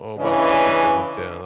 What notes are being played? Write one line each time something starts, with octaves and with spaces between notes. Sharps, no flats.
C#3 E3 C#4 D4 B4 D#5